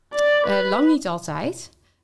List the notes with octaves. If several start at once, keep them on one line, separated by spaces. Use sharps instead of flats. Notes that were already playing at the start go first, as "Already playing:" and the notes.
D5
B4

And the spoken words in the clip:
Uh, lang niet altijd.